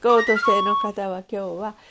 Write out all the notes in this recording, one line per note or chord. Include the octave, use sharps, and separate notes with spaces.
D6
A#6
B6
F6
C#6